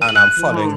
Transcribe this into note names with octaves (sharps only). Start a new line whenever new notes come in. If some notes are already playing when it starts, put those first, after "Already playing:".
D#7
F#7
F#6